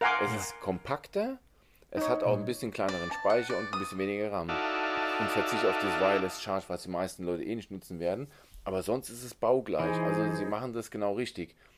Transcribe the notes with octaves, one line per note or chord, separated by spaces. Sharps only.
A#4 F5 F#5 G#5 C6 D6
D#4 C#5
D5
A5
F#5
D5
D#6
D#4 E4 F#4 A4 D5 F5
E3 D#4 G#4 C5